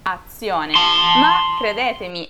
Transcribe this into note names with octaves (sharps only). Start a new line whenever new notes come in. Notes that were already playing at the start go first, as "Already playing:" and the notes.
A5 C6